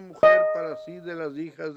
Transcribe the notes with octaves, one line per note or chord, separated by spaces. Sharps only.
D#5